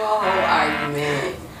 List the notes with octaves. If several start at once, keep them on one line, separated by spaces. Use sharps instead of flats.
E2 D3 G3 A#3